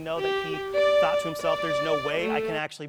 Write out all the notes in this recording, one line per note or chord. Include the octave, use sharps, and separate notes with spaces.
G4
D5
D5
A3